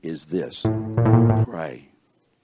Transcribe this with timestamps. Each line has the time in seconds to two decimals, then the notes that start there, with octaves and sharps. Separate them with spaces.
0.65 A2
0.97 A#2
1.05 A2
1.13 A#2
1.30 A2